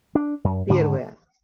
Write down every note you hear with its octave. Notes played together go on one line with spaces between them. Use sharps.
D4
F#2
D2 G#2 D3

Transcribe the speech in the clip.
Первое.